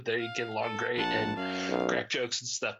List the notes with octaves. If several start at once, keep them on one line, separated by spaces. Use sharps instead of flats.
F5
A4
A#1 F#5 A5
F#2 F5
B1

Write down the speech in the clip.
They get along great and crack jokes and stuff.